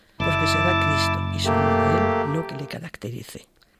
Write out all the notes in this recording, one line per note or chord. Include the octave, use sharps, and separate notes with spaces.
F#1 E4 A5 D6
A3 A#3 G4